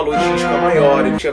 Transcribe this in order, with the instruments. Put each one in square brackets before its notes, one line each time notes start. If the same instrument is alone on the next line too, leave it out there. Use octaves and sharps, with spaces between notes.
[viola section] F3 B3 F5
F5
D#3 G#3 B3 D#5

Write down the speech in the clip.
logística maior, ele tinha